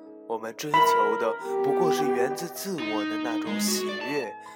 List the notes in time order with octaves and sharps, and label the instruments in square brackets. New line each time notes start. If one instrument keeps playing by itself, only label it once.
[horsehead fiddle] A#4 [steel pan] B5
[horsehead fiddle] B3 G4
[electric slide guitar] D#4
G#3
F#4
D5
A5